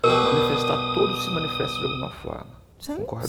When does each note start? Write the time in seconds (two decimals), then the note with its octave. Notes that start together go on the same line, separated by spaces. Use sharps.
0.04 B2 G3 A#4 D#6